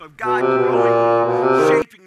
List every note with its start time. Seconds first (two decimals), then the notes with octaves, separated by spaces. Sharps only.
0.23 B2
0.40 C3
0.58 B2
0.74 A#2
1.25 B2
1.42 C3
1.59 D#3